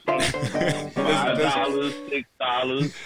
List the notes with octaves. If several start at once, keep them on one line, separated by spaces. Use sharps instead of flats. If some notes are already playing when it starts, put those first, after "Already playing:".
D3 F4 C5 E5 F5 C6
D3 C5
B1 G2 D3 D#5 G5
B2 G3 C#4 D#4 G#4
D#2 C#3 C4 D5 D#5
D4 B4 C#5